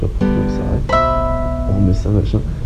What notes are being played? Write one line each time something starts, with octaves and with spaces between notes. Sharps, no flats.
D3 G3 B3
B2 C5 E5 B5